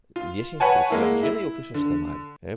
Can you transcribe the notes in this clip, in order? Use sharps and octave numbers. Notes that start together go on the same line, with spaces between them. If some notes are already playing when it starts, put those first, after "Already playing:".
F4
B4 C#5 F#5 G#5 A5
G#3 A#3 E4
E4
D3